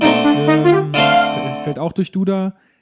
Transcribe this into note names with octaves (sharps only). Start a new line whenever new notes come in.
D3 A3 C4 D#4
D4
D#4
F4
G4
D3 A3 C4 F5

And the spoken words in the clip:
Genau. Ähm, fällt auch durch Duda.